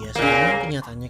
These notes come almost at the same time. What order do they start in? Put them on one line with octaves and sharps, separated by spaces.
A#3 A#2 C#3